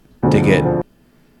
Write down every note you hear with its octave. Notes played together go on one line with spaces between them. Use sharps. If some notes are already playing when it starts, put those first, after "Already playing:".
E1 D2 D3 F3
D3 F3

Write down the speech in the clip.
to get